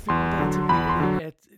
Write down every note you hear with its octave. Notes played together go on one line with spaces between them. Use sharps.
E2 C6
D3 F#3
E2 B5
C6
D3 F#3